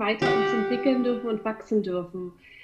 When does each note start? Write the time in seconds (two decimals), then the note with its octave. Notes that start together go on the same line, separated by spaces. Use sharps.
0.22 G4 F#5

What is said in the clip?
weiter uns entwickeln dürfen und wachsen dürfen.